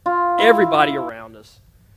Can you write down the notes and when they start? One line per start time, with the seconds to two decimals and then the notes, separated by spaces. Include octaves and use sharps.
0.06 F4
0.39 E4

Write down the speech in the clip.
everybody around us.